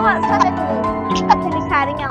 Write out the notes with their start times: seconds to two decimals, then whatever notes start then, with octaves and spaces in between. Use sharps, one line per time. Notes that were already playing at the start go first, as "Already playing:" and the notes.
Already playing: F#2 A3 B5 C6
0.23 A5
0.29 F#2 G5
0.57 F#5
0.70 A3
0.84 C6
1.10 F#3 C6
1.52 F#2 B5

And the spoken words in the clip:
lá- sabe aquele, aquele carinha